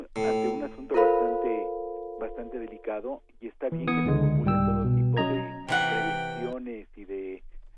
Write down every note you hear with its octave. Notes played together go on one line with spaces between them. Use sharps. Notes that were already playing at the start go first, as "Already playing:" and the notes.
A2
F4 A4 A#4 C5 F5 B5
E3
E3 B3 D#6 G#6 C#7
C#2 D3 G#3
C2 G#2 G3 G5 E6
B2
F#3 C#4 D#5 A#5 G#6
C3 E3 F#5 G5